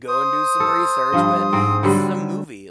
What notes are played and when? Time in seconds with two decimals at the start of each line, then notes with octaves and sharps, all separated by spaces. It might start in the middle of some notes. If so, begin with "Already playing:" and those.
0.08 C5 D#6
0.60 A4
1.12 G2 F3 D#5
1.53 G#2 C4
1.83 D3 F#3 G3